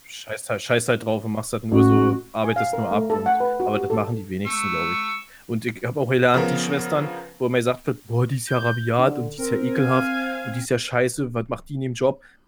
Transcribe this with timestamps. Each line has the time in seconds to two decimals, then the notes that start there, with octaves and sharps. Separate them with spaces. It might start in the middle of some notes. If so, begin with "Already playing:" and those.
1.72 A1 F#4
2.44 G#5
2.56 F5
2.73 A#4
2.91 A3
3.10 A4
3.26 F#5
3.40 B4
3.60 F#4
3.74 G4
3.90 A4
4.46 C#6 E6
6.34 C#3 F3 B3 A#4
8.47 G6
8.98 D3
9.38 C4 A#4
9.75 F5 G#5